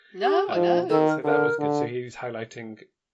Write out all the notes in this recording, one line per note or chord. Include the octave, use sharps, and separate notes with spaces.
G4
F3
D#3 A4
A#4
D3 A#4
D3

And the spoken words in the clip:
No, I Um, know. So that was good. So he's highlighting